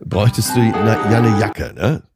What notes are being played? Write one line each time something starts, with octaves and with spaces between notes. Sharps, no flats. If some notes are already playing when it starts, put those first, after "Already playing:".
G3
C4 F#4 A5
A#3 G#4 A4 D#5 F#5 A5
F#3 D#4 G4 D#5 F#5
C#4 D#4 G4 C5 G5 G#5
E4 A4